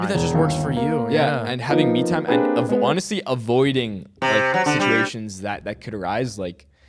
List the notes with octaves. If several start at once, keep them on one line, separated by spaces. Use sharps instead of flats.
E1
G1 D#2
A#3
F3 A#3 B3 D#4 F4
A#3 C4 D4 G4 G#4 B4
G#3 B3
C3
F#3
D3
G3